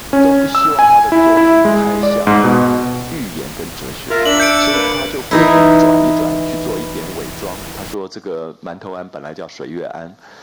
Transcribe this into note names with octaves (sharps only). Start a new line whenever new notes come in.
C#4
E6
G#5
E4
E4
G#3
D5
G#2
B2
A#3 F4 A#4 E5
D4 E5 E6 F#7
G6 C#7 D7
A#3 B4
E3 D#4 E4